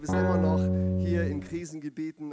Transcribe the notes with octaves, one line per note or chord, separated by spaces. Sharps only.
F#2 F#3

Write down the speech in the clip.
wir sind immer noch hier in Krisengebieten